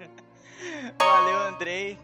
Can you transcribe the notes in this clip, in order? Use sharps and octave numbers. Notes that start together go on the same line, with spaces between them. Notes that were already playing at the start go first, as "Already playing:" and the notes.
C#5 D#5 A#5 C#6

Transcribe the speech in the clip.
Valeu, Andrei.